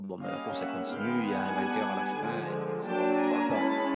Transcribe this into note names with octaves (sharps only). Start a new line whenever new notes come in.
G3 A#3 C#4 D#5 F5
E5 F#5
D#3 G#3 B3 F5 G5
F#5 G#5
G3 B3 D4
D3 F3 G#3
F#3 A#3 D4 G5 A5
G#5 A#5
E3 G#3 C#4 A5 B5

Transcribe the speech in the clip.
Bon, mais ben, la course, elle continue, il y a un vainqueur à la fin et c'est bon, on n'en parle pas.